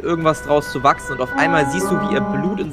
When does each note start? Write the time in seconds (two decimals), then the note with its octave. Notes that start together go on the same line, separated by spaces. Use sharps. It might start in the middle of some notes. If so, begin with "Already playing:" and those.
0.06 B4
1.33 C#4
1.80 G3 G#3 D6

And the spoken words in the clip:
irgendwas draus zu wachsen und auf einmal siehst du, wie ihr Blut in